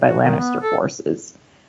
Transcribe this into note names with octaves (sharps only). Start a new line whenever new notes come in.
F#4
D#3
B3
A4